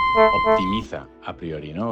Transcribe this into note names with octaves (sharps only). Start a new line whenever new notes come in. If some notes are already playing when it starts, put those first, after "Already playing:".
Already playing: C6
A3
A3